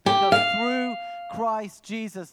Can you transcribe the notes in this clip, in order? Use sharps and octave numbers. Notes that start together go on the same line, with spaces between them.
G4
F5